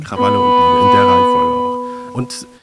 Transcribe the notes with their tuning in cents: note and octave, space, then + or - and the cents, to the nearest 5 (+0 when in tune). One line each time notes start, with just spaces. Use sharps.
B3 +0 B5 +5